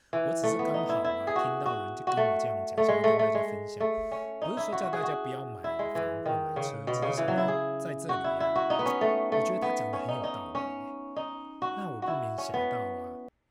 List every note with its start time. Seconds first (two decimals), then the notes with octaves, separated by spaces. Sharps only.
0.13 E3
0.43 A3
0.59 B3
0.74 D#4
0.89 E4
1.04 E4
1.27 G#4
1.36 F#4
1.66 F#4
2.07 F#4
2.17 A3
2.77 A3
2.88 G#3
3.04 A3
3.19 A3
3.35 G#3
3.80 A3
4.11 C#4
4.42 D#4
4.57 E4
4.72 F#4
4.83 F#4
4.93 G#4
5.03 F#4
5.64 E4
5.79 G#3
5.95 E3
6.26 D#3
6.56 C#3
6.87 B2
7.02 C#3
7.17 E3
7.28 F#3
7.38 E4
7.48 G#4
8.09 F#4
8.24 E4
8.40 E4
8.56 F#4
8.70 D#4
8.79 B3
8.86 C#4
9.01 A3
9.32 A3
9.62 B3
9.93 C#4
10.08 D#4
10.24 D#4
10.55 C#4
11.16 D#4
11.62 F#4
12.02 F#4
12.07 E4
12.38 C#4
12.54 B3